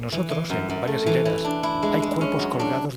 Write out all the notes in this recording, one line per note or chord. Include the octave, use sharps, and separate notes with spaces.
E3
E3
F#2
F#2
A3
E3
E3
D4
E4
G#3
G#3
C#4
F#3
D4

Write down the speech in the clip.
nosotros, en varias hileras, hay cuerpos colgados